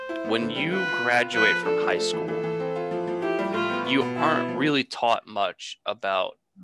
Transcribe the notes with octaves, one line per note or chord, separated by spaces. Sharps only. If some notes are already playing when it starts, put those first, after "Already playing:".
Already playing: C5
E4
B3
D3
G3
F4 B4
F4
B3
F4
F3 B4
F3
D4 A4
F3
A3 A4
E3
E3 A4
E3
C4
F4
F3
F3
E4 G4
G3
A2 F4
B3
B3
B2
B3 E4
B3
F3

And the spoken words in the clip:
when you graduate from high school, you aren't really taught much about